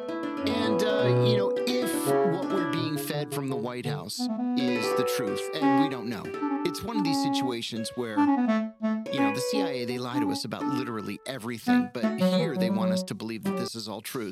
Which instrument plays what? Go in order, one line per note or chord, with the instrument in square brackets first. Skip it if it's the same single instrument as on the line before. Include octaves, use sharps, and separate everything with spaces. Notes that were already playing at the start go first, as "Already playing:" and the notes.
Already playing: [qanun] A3 B3
E4
D4
C#4
[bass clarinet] F#2
[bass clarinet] G2 [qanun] B3
[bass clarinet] A2 [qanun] A3
[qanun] C#4
[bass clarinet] B2 [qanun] B3
[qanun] G4
F#4
E4
D4
[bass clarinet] C#3 [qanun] C#4
[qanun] D4
E4
D4
[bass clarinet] B2
C#3
D3
C#3
C#3
D3
B3
A3
B3
[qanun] C#5
B4
A4
G4
F#4
G4
[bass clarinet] C#4 [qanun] G4
[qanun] G4
A4
[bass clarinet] D4
C#4
D4
D4
C#4
[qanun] C#5
[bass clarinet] D4
C#4
B3
A3
A3
[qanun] C#5
[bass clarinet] C#4 [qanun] B4
[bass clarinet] C#4
B3
D4
C#4
[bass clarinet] D4 [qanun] A4
[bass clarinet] B3
[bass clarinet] A3 [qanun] F#4
[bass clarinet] F#3
F#3
E3
F#3
G3
F#3
[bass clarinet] G3 [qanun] G4
[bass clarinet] F#3